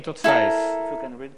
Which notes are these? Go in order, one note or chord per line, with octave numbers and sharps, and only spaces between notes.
E4 A4 A#4 A#5